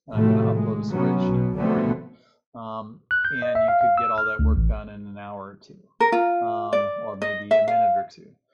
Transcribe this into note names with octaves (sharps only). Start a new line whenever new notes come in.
A2 C3 D#3 F3 F#3 A3
G#3
C3 F#3 B3 C#4
B1 B2
B2 D3 F3 A3 B3 C4
F#6
G6
D#5
E5
F5
F5
E6
F6
D2
A1
A#4
F4
D5
D#5
E5
F5